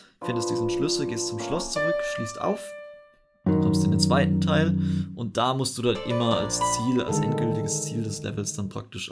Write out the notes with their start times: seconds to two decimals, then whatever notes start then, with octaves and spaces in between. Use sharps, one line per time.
0.21 F3 D4 B4
1.39 A3 A#3 C#4 C#5
1.76 D5
3.46 F#2 D#3
5.95 A4 C5 D5
6.10 B4 D5
6.31 A#1 D5
6.61 B5
7.08 D3 D#3 G#3 A4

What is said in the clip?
findest diesen Schlüssel, gehst zum Schloss zurück, schließt auf, dann kommst du in den zweiten Teil und da musst du dann immer als Ziel, als endgültiges Ziel des Levels dann praktisch